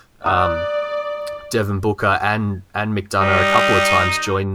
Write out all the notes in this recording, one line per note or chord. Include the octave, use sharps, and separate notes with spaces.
D5 A#5 D#6 F#6
G3 D#4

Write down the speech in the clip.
um, Devin Booker and and McDonough a couple of times join